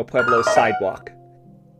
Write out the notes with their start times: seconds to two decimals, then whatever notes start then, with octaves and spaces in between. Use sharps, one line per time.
0.19 F6
0.28 D#6
0.37 D6
0.47 D#5
0.56 F#5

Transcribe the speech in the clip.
a Pueblo sidewalk.